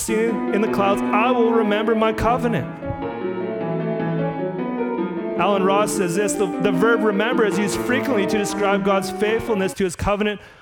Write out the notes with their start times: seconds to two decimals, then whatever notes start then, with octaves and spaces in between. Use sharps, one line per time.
0.08 F3
0.28 B3
0.48 F4
0.67 B2
0.87 B3
1.06 B3
1.26 B3
1.45 G#4
1.65 D#4
1.84 A3
2.04 E4
2.23 E3
2.43 E3
2.63 C#3
2.82 C#4
3.02 A#2
3.21 F#3
3.40 A3
3.61 E3
3.80 A3
4.00 E3
4.19 C#4
4.39 F#3
4.58 B3
4.78 A#4
4.98 F3
5.17 A3
5.36 G#3
5.56 D3
5.75 F3
5.95 F3
6.15 D4
6.34 G4
6.54 C4
6.73 D#4
6.93 D#4
7.13 A#3
7.32 F3
7.51 A#2
7.71 A2
7.91 A3
8.10 D#4
8.30 G4
8.49 G3
8.69 G3
8.88 F#4
9.08 F#4
9.28 A#2
9.47 C#4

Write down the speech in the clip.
seen in the clouds, I will remember my covenant. Allen Ross says this the, the verb remember is used frequently to describe God's faithfulness to his covenant